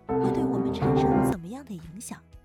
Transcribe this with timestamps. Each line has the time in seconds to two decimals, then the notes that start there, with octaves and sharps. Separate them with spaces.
0.09 C2 A4
0.23 B2 G3
0.38 C2
0.53 B2 G3
0.68 E1
0.82 D2 C3 G3
0.97 E1 G4
1.11 F4
1.14 C3 G3